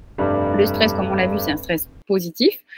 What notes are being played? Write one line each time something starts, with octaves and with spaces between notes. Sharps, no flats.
F1 G2 G3